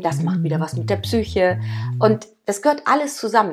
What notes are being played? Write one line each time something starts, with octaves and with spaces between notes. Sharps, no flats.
C#3
E3
F#3
E3
D3
E3
B2
A2
G2
G2
E2
E2
A2
B2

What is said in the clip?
Das macht wieder was mit der Psyche. Und das gehört alles zusammen.